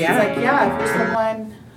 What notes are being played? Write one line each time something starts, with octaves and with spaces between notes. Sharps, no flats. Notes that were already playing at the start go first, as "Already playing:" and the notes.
Already playing: E3
C#3
C#4
C#3
C#4
E2
C#3 A4
F#3